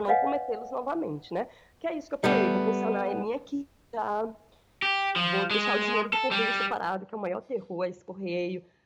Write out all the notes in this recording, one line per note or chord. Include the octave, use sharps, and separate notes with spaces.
B4 C#5 D#5 F5 F#5 G#5
G3 A3 B3
G4
F3
G#3
A4
G3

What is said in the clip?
não cometê-los novamente, né? Que é isso que eu falei, vou pensar na minha já vou deixar o dinheiro do correio separado, que é o maior terror, esse correio,